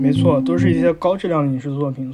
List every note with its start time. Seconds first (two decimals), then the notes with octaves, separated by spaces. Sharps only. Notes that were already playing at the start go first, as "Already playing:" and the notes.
Already playing: C4
0.15 A2 E3
0.58 A2 F3